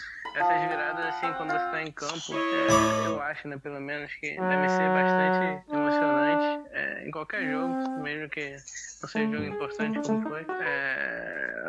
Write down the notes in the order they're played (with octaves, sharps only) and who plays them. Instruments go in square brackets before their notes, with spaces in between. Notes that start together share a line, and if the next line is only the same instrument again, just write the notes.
[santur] B5
F3
G5
F#5
C4
F4
[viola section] E4 C#5 D#5
[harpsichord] A2 B5 D6
[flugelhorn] F#3
D4
[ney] C4
[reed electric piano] A3
G2
G#4
A3
D4
A3
D#4
F#4
B4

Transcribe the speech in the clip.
essas viradas, assim, quando você tá em campo, é, eu acho, né, pelo menos, que devem ser bastante emocionantes é, em qualquer jogo, mesmo que não seja um jogo importante como foi. É,